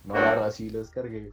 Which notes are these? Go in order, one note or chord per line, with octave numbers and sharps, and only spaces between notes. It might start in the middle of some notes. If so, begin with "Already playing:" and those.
G2 D3 F#3 A#3 F#4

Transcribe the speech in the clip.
No, la verdad sí lo descargué.